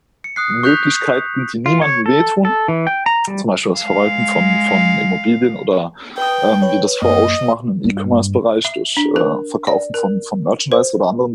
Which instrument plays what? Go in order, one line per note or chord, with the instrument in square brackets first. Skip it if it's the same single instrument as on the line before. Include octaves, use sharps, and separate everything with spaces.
[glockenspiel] C#7
D#6 F#6 C7
C#6 F#6 G6 B6 F7
[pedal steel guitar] F4
C#5
A4
A4
E3
G5
A#5
G3
[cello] G#3 F5
[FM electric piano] B4 D#6 [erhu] G5
[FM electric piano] B4 C#5
[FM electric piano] F#2 A#3 [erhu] D#5
[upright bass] G2
[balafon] E5
D4
A#4
D5
A#4
C5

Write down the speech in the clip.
Möglichkeiten, die niemandem wehtun, zum Beispiel das Verwalten von, von Immobilien oder ähm, wie das vor Ocean machen im E-Commerce-Bereich durch äh, Verkaufen von, von Merchandise oder anderen